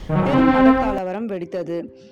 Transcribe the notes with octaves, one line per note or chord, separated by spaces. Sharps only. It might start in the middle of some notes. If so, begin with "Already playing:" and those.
D#3
F#3
G#2
C#3
C4